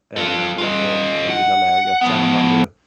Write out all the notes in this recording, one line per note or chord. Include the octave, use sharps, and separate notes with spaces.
F4 A4
F4 D#5
F#5
F3 B3